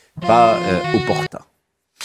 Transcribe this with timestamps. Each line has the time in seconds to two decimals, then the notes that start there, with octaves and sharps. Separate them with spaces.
0.17 D#3
0.22 F3 F4
0.52 F3
0.84 D#3 F#4
0.96 C#3
1.09 D#3